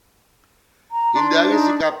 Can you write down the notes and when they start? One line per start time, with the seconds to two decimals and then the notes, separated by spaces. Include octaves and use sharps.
0.91 A#5
1.16 D4 C6
1.48 D#4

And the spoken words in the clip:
Hindari sikap